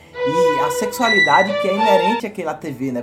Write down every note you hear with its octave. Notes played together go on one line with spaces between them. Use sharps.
B4
B6
D5
A#4 A5 A#5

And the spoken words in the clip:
E a sexualidade que é inerente àquela TV, né?